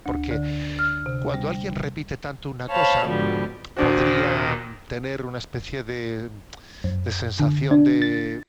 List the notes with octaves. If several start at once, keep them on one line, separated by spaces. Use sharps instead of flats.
D2
D3
F6
C3
G3
C5 C#5 F5 A5 B5
G#2 B2 D3 F3 G3
D#2 A#2 D#3 D4 F#4 C5
F#2
D3
D4
A6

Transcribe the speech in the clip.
porque cuando alguien repite tanto una cosa, podría tener una especie de, de sensación de,